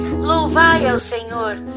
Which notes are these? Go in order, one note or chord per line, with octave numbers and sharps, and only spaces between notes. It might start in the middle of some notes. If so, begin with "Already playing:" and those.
Already playing: E2 G#4
E2
D#3
F#3
A#2 G#4
B4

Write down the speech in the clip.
Louvai ao Senhor,